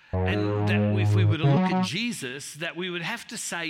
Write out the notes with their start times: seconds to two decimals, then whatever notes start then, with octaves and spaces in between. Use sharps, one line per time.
0.13 F#2
0.32 G#2
1.43 C#3
1.57 F#3
1.71 F#3